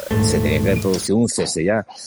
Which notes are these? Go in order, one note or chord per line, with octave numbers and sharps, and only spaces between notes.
D#1 C#2 G#2 A3